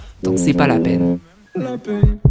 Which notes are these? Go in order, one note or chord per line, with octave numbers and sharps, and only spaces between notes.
F#2
F2
F2
E2
F2
F2